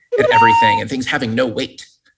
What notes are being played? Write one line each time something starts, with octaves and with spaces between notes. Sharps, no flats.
B4
G#4
D#5
B4
A#5